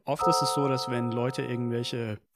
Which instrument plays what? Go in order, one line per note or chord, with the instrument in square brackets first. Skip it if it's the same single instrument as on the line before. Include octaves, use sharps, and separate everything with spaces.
[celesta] A4 C5 F#5 A#5 D#6 E6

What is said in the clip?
Oft ist es so, dass wenn Leute irgendwelche